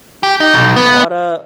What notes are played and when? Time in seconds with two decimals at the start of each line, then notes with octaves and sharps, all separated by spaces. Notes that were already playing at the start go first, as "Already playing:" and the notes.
0.23 G4
0.40 D#4
0.54 B1
0.76 B3